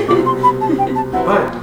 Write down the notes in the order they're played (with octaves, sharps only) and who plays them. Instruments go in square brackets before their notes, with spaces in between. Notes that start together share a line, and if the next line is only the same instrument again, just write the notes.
[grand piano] C2 B2 G3 C4 [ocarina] D6
[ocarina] C6
B5
A5
G5
A5
[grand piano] C3 F#3 C4 E4 B4 [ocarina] F#5